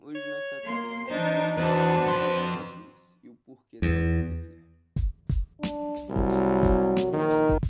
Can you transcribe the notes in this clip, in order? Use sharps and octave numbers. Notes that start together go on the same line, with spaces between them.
C#5
A#3 C6
E3 D4 D#4 C5
E2 D4 F#4 B4 C5
F2 C6
E2
D4
C2 F#3
A#1 D#3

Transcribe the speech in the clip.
hoje nós trataremos e estudaremos principalmente a das ruas e o porquê dela acontecer.